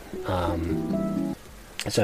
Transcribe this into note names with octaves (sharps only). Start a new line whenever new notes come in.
F#4
C4 D#4 E4
E3 A#3 E4 G4
G3 C#4 E5
C#4 E4